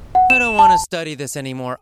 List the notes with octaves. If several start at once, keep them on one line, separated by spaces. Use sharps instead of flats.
F#5
E7
A5